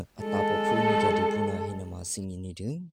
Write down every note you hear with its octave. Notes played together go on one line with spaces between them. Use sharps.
G#3 A4